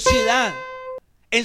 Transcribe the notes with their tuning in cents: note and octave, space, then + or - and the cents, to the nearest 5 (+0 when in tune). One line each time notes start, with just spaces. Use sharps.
C5 -25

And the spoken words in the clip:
ciudad, en